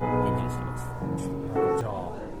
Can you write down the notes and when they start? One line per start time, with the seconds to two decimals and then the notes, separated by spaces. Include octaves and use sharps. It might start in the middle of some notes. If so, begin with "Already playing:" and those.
Already playing: B1 B2 G#4 B4
1.01 F#1 F#2 C#3
1.55 F#4 A4